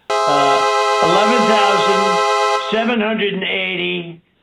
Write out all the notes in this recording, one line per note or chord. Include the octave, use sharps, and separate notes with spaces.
G#4 C5 E5